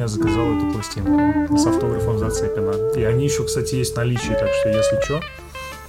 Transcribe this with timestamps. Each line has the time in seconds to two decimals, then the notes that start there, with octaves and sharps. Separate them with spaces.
0.15 E4
0.45 D4
1.04 D4
1.34 D4
1.48 D4
1.63 E4
1.78 G#4
1.93 A4
4.30 C#5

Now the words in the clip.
я заказал эту пластинку с автографом Зацепина. И они еще, кстати, есть в наличии, так что если что,